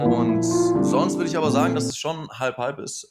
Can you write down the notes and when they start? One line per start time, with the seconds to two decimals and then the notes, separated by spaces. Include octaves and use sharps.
0.05 A#2 F3 A#3 E4
0.29 E4
0.51 F4
0.74 D3 G3 C4 D4
1.44 A#2 A3 C4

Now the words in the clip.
Und sonst würde ich aber sagen, dass es schon halb-halb ist.